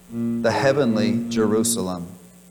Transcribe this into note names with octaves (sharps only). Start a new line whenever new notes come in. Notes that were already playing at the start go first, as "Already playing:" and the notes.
A#2
G#2
A#2
A#2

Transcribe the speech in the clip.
the heavenly Jerusalem.